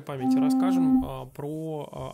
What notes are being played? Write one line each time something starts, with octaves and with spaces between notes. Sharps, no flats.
C4